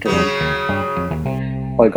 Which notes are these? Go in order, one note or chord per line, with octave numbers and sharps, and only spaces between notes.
C#3 F#3